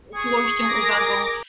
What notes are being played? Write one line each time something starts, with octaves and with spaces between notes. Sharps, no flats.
G#4 C#6
A#4 D6 A#6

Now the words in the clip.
czułością, uwagą